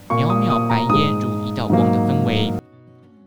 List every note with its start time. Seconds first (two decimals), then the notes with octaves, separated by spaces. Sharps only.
0.10 A#2 A#3 C#6
0.30 D#6
0.50 D#6
0.70 A#5
0.89 G#2 G#3 D#6
1.70 G#2 F#3 A#3